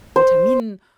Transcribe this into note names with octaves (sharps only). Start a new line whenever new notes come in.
C5